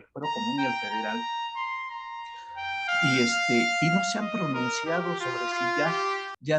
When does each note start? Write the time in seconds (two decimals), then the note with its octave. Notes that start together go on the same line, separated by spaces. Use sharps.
0.24 A#5
0.59 G5
0.90 A#5
1.56 C6
1.90 A#5
2.56 G5
2.89 F5
4.22 D#5
4.54 A#4
4.86 G4
5.21 F4
5.52 F4
5.86 G4